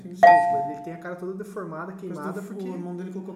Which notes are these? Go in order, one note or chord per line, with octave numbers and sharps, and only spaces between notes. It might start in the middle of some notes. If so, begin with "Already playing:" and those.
F5 A5